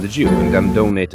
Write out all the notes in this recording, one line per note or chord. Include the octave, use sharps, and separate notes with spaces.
C2 F#2 F#3 A#3 A4 A5